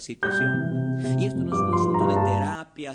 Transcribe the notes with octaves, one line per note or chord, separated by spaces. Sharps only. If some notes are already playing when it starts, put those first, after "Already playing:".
G3 G6
C3
E3
C3
C3
C3
C3
F2
G2 D6
F3 C6
G2
A#5
G2
G2 A5